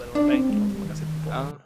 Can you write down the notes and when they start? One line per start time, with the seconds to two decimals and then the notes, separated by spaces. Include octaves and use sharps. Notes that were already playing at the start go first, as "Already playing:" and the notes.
0.15 D4
0.33 C4
0.50 G#3
0.68 G3
0.85 D#3